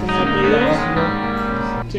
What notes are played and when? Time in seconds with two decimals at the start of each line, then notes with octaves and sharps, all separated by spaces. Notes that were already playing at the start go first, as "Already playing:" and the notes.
Already playing: G#2
0.09 D#4
0.18 A#3
0.27 D#4
0.44 B3 C#4
0.61 G#3
0.71 D#3
0.79 G#3
0.96 G#2 G3
1.23 A#3
1.48 C#4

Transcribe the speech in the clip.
tener Si la Play la 2, máquina, es el, Sí.